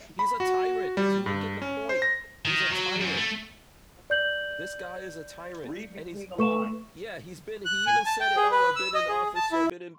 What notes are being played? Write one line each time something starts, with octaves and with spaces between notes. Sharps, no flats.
B5
F#4
G3
G2
C#4
C5
A#6
D#3
F#3
F#2
A3
D5 G6 F#7
A3 B4 C#6 E7
F#6
G#5
A5
G5
G#4
B4
E6
D#5
G#4
A5
E4